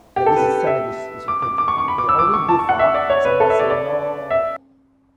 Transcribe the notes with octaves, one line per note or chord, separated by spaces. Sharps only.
G4
A4
B4
E5
D6
D6
D6
C#6
C#6
B5
D6
E6
D6
C#6
A5
C#6
F#5
E5
D5
C#5
B4
A4
E5
D5
D5
E5